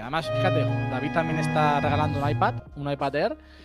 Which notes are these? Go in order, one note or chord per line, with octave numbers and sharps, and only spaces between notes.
A#2 C#3 D#5
B3 G#5
D#3
G#1 F#2
A#2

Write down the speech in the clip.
Además, fíjate, David también está regalando un iPad, un iPad Air,